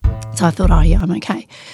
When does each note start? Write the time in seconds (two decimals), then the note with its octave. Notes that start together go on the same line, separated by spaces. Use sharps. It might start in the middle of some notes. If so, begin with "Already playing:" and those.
0.04 A2
0.63 E1